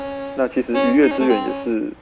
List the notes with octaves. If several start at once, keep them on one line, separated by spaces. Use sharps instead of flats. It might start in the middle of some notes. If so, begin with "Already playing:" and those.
Already playing: C#4
C#4
D#4
C#4
A3
C4
C#4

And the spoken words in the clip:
那其实渔业资源也是